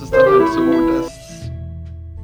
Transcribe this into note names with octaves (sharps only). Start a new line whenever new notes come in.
F#2 C5
G4
A3 E4
E4
B2